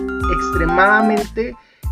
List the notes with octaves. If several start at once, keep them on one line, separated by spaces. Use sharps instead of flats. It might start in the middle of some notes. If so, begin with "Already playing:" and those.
Already playing: C4 G4
F6
D#6
C4 G4
F6
G5
B3 D4 G#4 F5